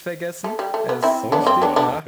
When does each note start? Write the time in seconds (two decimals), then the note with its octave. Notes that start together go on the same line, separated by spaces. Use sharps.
0.44 A3
0.59 G3
0.74 A3
0.89 B3
1.02 C4 E4
1.32 B3 D4
1.47 C4
1.62 B3 D4
1.76 B3 D4